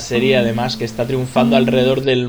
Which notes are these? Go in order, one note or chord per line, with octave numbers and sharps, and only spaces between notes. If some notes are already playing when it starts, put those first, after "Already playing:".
A3
G#3
A3
A#3